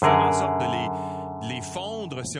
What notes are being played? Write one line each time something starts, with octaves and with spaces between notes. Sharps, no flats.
F#2 D3 G#4 A#4